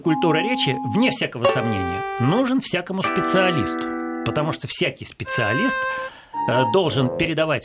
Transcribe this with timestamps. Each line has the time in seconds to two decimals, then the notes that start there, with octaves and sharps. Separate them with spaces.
0.05 C4 G#5
1.44 G4 A4 C#5
3.04 B3 E4 G4 D5
5.26 C5
6.34 C#2 D4 G#5 A#5
6.84 G#1 E2 C5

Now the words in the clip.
культура речи, вне всякого сомнения, нужен всякому специалисту потому что всякий специалист э, должен передавать